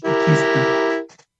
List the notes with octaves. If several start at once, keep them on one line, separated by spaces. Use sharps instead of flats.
E4 G4 A#4